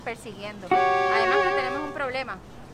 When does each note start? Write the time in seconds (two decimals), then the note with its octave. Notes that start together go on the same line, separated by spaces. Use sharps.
0.71 F#4 G4 C#5